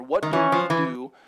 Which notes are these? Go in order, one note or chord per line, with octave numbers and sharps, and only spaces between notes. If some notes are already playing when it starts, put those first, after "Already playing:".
D#3
E3 C#4
F3
E3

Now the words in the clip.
What do we do